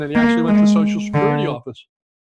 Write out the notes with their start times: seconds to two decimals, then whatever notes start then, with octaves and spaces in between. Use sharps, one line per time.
0.15 A#3
0.48 G#3
1.14 D3